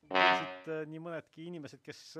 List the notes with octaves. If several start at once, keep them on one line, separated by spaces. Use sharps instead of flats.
F#2